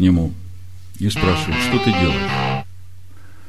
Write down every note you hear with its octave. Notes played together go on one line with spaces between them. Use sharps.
D#3
B2
G4
C4
G3
C2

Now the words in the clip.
нему и спрашивали, что ты делаешь?